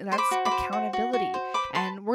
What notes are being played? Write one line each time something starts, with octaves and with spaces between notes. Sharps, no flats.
C5 C6
B5 D6
F#4
B5 D6
C5
F#4
F#4
F#4
C5
B4 B5 D6
B4 A5 C6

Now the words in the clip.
that's accountability and we're